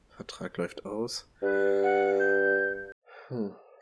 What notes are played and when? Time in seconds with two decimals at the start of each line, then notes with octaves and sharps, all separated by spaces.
1.43 G2 B4
1.83 F#5
2.19 G6